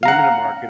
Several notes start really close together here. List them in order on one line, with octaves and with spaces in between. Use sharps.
F5 A#5 F#5